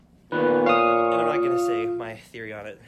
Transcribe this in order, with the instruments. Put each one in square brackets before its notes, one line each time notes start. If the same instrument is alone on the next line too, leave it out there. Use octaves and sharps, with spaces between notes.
[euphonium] A#2 [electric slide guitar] D#3 B3 [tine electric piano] B4
[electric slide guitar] C#5 [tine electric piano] F5 D#6
[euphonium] F4